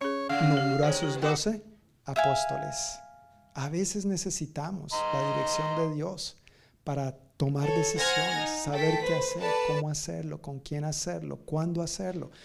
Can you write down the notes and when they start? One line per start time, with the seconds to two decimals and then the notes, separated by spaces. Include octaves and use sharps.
0.01 C#4 G#4 C#5
0.29 C#3 F5
0.57 G4
0.83 D#3 G#3 C5 C#5
1.03 G4
1.22 B3 F#4 A4 D#5 G5 D6
2.16 E5 F5 G#5
4.93 D#5 A#5 C6
7.62 A4 C#5
7.98 C5 F#5 G#5 F6 G#6 A#6
8.36 D#4
8.71 A3 A4 G5 B6
9.05 B4 C5
9.38 A4 B4 D5 A5